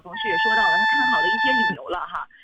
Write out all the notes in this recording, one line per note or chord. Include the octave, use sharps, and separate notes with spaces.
A5
A5